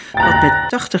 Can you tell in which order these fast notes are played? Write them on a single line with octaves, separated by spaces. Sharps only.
G5 A6 A#5 F#6 A#6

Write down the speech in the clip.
wat met